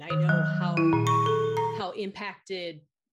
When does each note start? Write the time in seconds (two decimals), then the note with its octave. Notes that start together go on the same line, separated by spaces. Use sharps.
0.10 D#3
0.29 F#3
0.77 E4
0.93 A#2
1.07 C#6
1.26 A4
1.57 A#5